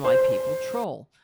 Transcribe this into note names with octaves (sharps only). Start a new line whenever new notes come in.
C5